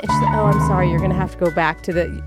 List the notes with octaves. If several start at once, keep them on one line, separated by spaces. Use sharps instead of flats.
D2 B5
A#5
C3 D#3 G#3 C6
B5
D2 B5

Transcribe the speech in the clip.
And she's like, oh, I'm sorry, you're going to have to go back to the,